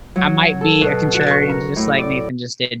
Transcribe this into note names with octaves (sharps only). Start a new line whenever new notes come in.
F#3
A4
B2
F#4
C#6
A#4
A2
D5